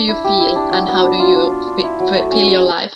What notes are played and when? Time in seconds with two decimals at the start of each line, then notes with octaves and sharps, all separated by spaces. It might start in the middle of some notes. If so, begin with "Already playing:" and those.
Already playing: D4
0.08 E4
0.24 G4
0.40 E4
0.56 D4
0.71 F#3
0.88 B3
1.04 D4
1.20 F4
1.36 D4
1.51 D4
1.68 D4
1.83 E4
2.00 F#3
2.16 A3
2.32 C#4
2.47 G#3